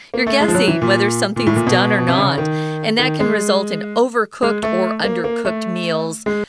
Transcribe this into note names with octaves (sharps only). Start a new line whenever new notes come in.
A#3
A3
G#3
F3
F#3
E3
A#2
A#2
A2
A#2
B2
B2
C3
C#3
D#3
D#3
G#3
G#3
A3
A#3
A#3
A3
G#3